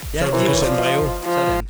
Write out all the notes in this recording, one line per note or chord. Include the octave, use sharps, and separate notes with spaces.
C#5
E3 A#4 C5
B4 C#5
F3 C5 D5
D#5 F5
F3